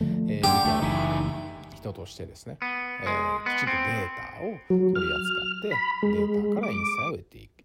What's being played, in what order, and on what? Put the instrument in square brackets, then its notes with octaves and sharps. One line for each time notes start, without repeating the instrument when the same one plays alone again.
[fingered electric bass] D3 F3 A3
[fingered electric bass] F#2 [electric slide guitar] D3 [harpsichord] G4
[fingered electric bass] D2 [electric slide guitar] A3
[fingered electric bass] F#1 E3 [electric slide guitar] D#4 E5 G#5
[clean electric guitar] B3
G#3
B3
C4
[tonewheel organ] F#3
F6
B5
G#3
D6